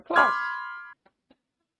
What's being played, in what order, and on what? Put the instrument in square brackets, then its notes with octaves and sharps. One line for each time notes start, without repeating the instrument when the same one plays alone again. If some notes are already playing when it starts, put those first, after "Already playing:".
[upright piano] B5 C6 D6 F6 G#6